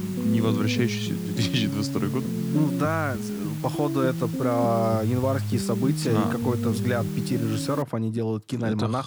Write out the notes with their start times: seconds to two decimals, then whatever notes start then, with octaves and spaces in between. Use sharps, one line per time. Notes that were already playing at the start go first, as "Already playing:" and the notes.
Already playing: F#3
0.17 B3
0.47 A2
0.76 G#3
1.06 F3
1.36 C#4
1.66 C#3
1.95 A3
2.25 F3
2.55 C#4
2.85 G#2
3.14 G#3
3.44 D#3
3.74 E4
4.04 E3
4.34 C4
4.63 G3
4.92 G#2
5.23 G#2
5.52 G3
5.82 D#3
6.12 A#3
6.42 G#2
6.72 G3
7.01 D#3
7.31 C#4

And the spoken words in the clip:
невозвращающийся 2022 год. Ну да, походу это про январские события А. и какой-то взгляд пяти режиссеров, они делают Это киноальманах.